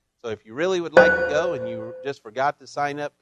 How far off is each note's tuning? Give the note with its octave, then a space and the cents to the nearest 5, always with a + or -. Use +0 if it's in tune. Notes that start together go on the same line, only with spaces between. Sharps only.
C5 -35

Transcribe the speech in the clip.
So, if you really would like to go and you just forgot to sign up